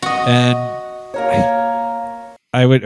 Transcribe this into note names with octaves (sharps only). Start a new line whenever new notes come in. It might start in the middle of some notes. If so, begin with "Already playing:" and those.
F#4 D#5
A#3 A#4 C#5